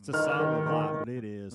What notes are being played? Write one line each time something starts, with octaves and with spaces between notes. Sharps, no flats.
D#3 F6
D#3
D#3